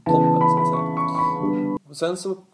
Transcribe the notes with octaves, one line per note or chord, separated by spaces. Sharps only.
C#3 E3 B3 A5
A5
B5
B5
C#6
C#6
C#6
B5
D3 G3 B3